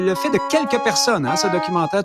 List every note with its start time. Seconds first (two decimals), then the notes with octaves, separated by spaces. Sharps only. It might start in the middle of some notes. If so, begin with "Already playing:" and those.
Already playing: C#4
0.15 B5
0.37 B5
0.52 A5
0.67 G#5
1.27 D#4 G5
1.42 F#5
1.56 G#5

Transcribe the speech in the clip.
le, fait de quelques personnes, hein, ce documentaire,